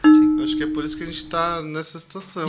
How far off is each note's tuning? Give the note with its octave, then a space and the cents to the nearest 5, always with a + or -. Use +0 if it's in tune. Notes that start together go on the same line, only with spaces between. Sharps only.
D#4 -20 E6 -5